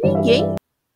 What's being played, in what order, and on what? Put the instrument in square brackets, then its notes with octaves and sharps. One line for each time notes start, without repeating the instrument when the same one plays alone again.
[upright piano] G2 E3 G3 D5
E5
D5
E5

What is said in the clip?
ninguém